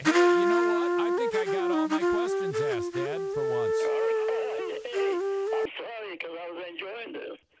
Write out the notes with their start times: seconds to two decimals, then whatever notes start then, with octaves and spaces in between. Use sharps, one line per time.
0.06 D#4
0.13 F4
1.18 A#4
1.32 A4
1.45 G4
1.59 F4
1.73 D#4
1.90 D#4
2.00 F4
2.26 G4
2.53 A4
2.73 F4
2.93 F4
3.06 A4
3.13 G4
3.34 A4
4.94 G4
5.13 F4
5.21 G4
5.47 A4